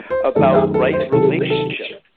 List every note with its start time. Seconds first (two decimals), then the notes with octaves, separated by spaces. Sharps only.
0.10 C5
0.36 F#2 D#3 A3 A4
0.55 G#4
0.74 A4
0.93 C5
1.12 C3 D#3 F#3 A4
1.50 A4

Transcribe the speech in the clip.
about right relationship,